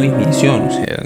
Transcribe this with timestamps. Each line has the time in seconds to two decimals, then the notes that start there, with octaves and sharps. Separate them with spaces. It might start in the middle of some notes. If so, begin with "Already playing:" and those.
Already playing: C#2 B2 F#3 C4 D4
0.12 C#4 D#4
0.33 D4 E4
0.59 F#4
0.68 F4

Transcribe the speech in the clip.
misma edición, o sea,